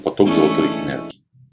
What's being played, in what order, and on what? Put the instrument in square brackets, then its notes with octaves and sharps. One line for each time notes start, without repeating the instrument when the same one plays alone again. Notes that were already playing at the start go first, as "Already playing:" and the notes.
[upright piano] E3 G#3 D4 [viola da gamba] A3 C#4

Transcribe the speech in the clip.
поток золотой энергии.